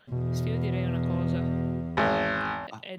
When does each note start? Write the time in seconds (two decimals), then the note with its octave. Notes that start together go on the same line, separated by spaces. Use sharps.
0.12 E2 B2
1.97 G#1